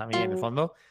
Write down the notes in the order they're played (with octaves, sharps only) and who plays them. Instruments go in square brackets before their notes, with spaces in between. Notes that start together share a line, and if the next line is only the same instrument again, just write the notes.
[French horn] F#3 [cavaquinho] F4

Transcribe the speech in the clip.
A mí, en el fondo,